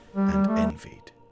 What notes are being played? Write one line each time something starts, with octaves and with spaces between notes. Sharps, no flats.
G3
G3
A3